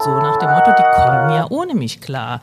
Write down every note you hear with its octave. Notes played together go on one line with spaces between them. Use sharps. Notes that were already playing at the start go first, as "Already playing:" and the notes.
Already playing: C#4 E4 A4
D#4 F#4 A#4 D#5 F#5
F4 A#4 C#5 F5